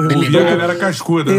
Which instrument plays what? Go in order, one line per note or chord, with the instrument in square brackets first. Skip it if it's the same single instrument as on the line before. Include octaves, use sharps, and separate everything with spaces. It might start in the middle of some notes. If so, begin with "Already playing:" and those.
Already playing: [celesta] E6
F4 C5